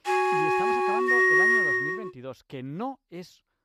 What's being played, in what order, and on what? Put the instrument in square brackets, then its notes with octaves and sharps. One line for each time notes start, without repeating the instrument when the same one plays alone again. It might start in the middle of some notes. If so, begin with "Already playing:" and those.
[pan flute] F#4 [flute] G#5
[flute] A#6